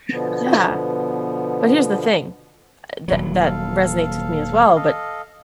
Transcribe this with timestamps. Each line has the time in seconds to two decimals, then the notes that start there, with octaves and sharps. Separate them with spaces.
0.11 B2 D3 F3 B3
3.08 D#1 F#3
3.43 A4 F5
4.76 A4 D#5 F5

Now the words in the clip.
Yeah. But here's the thing that that resonates with me as well. But